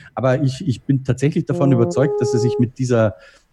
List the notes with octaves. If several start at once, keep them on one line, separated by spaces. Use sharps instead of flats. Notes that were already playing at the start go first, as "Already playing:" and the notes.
F3
G#4